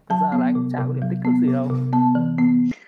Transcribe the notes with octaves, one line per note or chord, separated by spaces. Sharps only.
F#3 A5
B3
C3
C3
F#3
B3
C3
C3
B3 A5
E3
B3